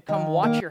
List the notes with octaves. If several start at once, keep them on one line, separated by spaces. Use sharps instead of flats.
D#3
A#3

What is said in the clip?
come watch your